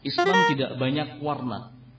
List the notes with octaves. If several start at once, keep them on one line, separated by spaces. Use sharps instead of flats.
F4
G4
A#4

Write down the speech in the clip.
Islam tidak banyak warna.